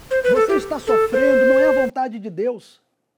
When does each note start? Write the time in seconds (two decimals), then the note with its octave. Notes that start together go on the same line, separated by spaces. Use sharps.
0.11 C5
0.24 B4
0.35 A4
0.48 G4
0.87 A4
1.12 C5